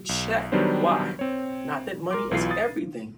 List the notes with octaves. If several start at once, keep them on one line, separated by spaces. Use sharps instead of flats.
B1
D#3 F#3 G3 B3 D4 C5
C4 C#5
A#4 C6 D6
B1 E3 F4 C7
D#6 A6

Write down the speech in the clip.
check. Why? Not that money is everything,